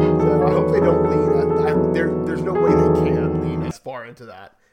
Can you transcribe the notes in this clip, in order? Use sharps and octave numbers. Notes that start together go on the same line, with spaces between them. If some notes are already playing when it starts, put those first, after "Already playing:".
Already playing: E2 D#3 F#3 G#4
A4
C#5
B4
G#4
E2 D#3 F#3 A4
A4
G#4
A4
E2 D#3 F#3
G#4
E2 D#3 F#3 A4